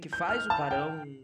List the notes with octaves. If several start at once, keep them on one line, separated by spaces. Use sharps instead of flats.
G6
F6
A5
G5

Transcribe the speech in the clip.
que faz o Barão,